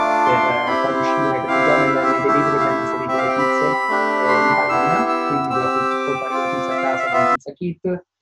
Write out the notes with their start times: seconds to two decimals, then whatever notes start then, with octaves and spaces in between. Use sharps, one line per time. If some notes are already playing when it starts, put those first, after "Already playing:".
Already playing: A3 D4 F4 D6
0.26 C6
0.66 C4 E4 G4 B5
1.07 G5
1.48 C4 E4 G4 F5
1.87 E5
1.95 F5
2.03 E5
2.28 A3 E4 G4 E5
2.60 F5
2.68 E5
3.07 C4 G4 E5
3.18 F5
3.28 G5
3.38 B5
3.89 A3 D4 G4
4.28 C6
4.69 B3 E4 G4 E6
5.09 E6
5.50 C4 G4 E6
5.90 D6
6.30 C4 F4
6.70 E5
6.77 F5
6.85 E5
6.92 F5
6.99 E5
7.06 F5
7.11 B3 F4 E5